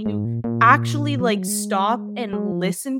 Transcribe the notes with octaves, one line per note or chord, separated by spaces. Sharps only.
G#2
A#2
A#2
F#3
G#3
F#3
G#3
G#3
F3